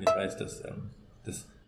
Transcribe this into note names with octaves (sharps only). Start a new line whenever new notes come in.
E5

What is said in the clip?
Ich weiß, dass ähm, das